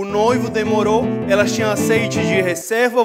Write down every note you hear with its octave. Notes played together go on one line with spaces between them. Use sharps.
E2
B2 A3
E2
B2 A3
E2
B2 A3
E2
B2 A3
C3
E3 A3 D4
C3
E3 A3 D4
C3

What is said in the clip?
o, noivo demorou, elas tinham azeite de reserva.